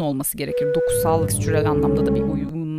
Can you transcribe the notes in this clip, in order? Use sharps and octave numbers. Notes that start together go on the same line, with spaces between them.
B4
A1 D2 G2
A4
C#2 G3 C#4